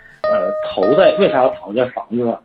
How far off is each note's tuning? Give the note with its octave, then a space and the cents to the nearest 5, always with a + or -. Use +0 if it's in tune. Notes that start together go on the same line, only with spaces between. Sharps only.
D#5 -10
D#5 -15